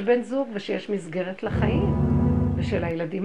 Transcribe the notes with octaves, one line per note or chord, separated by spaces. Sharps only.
F#1 D2 A#2 B3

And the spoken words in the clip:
בן זוג ושיש מסגרת לחיים, ושלילדים